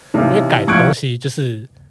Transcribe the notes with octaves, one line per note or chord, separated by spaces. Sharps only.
B1 C3 E3
C2 F3 C#6 F#6 G#6 D7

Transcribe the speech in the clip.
因为改的东西就是